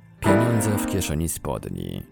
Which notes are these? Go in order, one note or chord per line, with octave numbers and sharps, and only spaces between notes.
A2 E3 G3 A#3 C4 D#4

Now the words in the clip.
Pieniądze w kieszeni spodni.